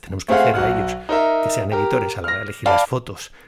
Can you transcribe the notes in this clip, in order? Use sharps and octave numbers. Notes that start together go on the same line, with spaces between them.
A3 C4 G#4 F5 F#5
B1 F#4 F#5 F6
D#4 A#4 E5
G4 A#4
F6 A#6
D5 F5 G5 A5 B5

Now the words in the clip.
tenemos que hacer a ellos, que sean editores a la hora de elegir las fotos